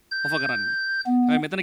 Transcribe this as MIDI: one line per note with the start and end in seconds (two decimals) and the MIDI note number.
0.12 1.01 91
1.07 1.36 59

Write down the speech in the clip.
ඔෆ කරන්නේ. හැබයි මෙතන